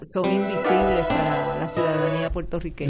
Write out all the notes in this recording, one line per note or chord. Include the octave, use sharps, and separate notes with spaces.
G3 C4 B4 E5
D#4 F4 A#4 D5 F#5 G#5
C4 D4
E3 E4 B4 C#5 D#5